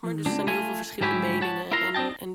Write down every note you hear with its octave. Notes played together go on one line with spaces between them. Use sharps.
C#2 D4
A3 F4 G#5
D2 G#2 F#3 E4 G4 G#5
C#5 F#5 A5
E4 F4 A#4 F5 A#5 C6
C4 D4 D#5 G5 A5